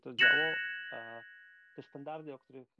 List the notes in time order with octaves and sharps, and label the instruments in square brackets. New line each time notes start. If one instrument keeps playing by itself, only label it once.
[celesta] F#6 G#6 A#6 C#7 E7 F#7